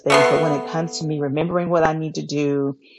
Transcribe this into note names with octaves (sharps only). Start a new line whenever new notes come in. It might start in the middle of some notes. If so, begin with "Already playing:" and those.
A3 B3 C6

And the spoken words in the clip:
things. But when it comes to me remembering what I need to do,